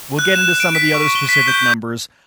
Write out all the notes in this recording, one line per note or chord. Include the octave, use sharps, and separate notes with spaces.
F#6
E7
D7
B6
C#6
G7
B6
G6